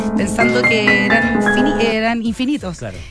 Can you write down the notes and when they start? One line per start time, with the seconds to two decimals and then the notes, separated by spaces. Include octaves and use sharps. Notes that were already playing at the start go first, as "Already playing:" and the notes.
Already playing: G#2 A3
0.16 G#2
0.40 B2 C7
0.64 B2 C7
0.87 B3 B6
1.10 D2 A6
1.35 G#3
1.46 G#6
1.57 D2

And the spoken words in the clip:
pensando que eran, fini- eran infinitos Claro.